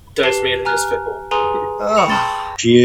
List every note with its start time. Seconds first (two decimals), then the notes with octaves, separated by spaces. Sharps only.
0.23 G4 B4 A5 C7 G7
0.65 G#5 A#5 F6 F#6
1.31 G#4 B4 G#5 A#5 C6 D#6
1.96 G5 B5 C#6 C#7 E7 F7
2.10 G5 A5 B5 C6 A6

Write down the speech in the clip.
Dice Maiden is fickle. Ugh. She